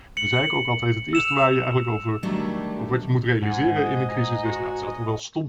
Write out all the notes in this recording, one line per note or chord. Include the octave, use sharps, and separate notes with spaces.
C#7 F#7
E6 E7 F7
D3 D#3 F#3 G3 A3 D4
G#2 F#5 G#5
D#5
G#5 A#5
F#4
D#5